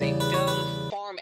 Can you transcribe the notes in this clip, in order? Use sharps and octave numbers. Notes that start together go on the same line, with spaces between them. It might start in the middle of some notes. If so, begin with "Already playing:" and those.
Already playing: E2 C#3 G3
B4
C#5
B4